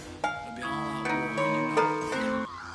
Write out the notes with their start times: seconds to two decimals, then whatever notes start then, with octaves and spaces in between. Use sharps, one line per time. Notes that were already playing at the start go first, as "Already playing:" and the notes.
0.24 F5 G#5
0.62 D2 E4 C#6 D#6 G#6
1.05 B3 D#4 G6 C#7 D7
1.37 D#3 C#5 B5 C6 C#7
1.77 A4 B4 F5 A5 A#5
2.12 A3 C4 C5 F#6